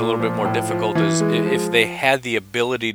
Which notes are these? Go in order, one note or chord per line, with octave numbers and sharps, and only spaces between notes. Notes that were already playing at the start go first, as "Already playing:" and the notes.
Already playing: A#2
F3
A2
F3
E3
G#3
F3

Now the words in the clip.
a little bit more difficult is if they had the ability